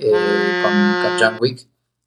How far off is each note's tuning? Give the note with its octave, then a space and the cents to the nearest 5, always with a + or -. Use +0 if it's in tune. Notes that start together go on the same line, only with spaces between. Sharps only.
F3 +45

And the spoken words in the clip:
con, John Wick,